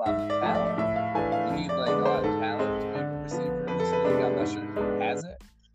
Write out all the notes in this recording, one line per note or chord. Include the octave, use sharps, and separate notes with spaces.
G#2 E5
D5
F3 A3
D5
A2 E5
F5
E3 A3 D4 G#5
F5
F2
D5
D3 G#3 B3 D5
C5
G#2 A4
G#3 C4
D3
F3 B3
F2 B4
A4
B4
C3 G#3 B3 D4
G#2
G#3 B3 D4